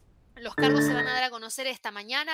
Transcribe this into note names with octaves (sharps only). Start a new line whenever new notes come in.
D3 A3 A6
A#6
A6
A#6
A#6